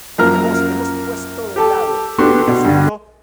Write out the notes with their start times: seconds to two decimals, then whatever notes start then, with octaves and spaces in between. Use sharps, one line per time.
0.18 F#2 F3 A#3 A#4 A#5 F6
1.56 G4 A4 A5
2.18 B3 D4 F#4 G4 A4 C6
2.47 B2
2.64 G2 D3